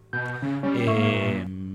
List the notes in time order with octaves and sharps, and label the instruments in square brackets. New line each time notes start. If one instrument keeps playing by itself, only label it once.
[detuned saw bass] B2 [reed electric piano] G6
[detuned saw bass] C#3 [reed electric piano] C#4
[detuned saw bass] G3 [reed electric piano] C#4
[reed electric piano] A2 E5 C#6 [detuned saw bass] A#3
[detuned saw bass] A#2